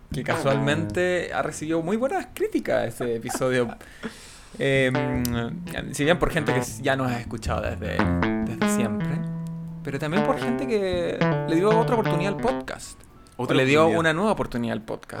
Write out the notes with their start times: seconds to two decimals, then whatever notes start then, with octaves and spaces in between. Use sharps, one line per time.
0.12 D3
0.31 E3
0.45 G#2
0.50 A2
0.69 G#2
0.89 F2
1.66 B2
4.75 C3
4.94 D3
5.14 E2
5.33 B2
5.52 F3
5.67 E3
5.78 D3
6.04 C3
6.30 B2
6.39 A2
6.48 B2
6.68 A2
7.07 G#2
7.26 G#2
7.46 E2
7.65 F2
7.84 E2
7.99 G#2
8.04 F2
8.22 A2
8.42 F3
8.61 G#3
9.00 E3
10.11 C3
10.16 D3
10.36 B2
10.42 C3
10.93 C3
11.21 E3
11.31 D3
11.71 E3
11.82 D3
11.93 C3
12.05 D3
12.38 B2
12.48 C3